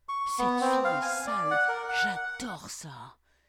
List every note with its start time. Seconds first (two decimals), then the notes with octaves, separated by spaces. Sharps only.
0.09 C#6
0.39 B3
0.61 C4
0.84 F5
1.02 G#5
1.27 D5
1.51 F#5
1.68 A#4
1.89 F#5
2.16 F#5